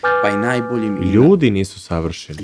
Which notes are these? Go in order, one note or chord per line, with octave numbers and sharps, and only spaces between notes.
B4 G#5 D6 F6 G6 A6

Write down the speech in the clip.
pa i najboljim... i na- Ljudi nisu savršeni.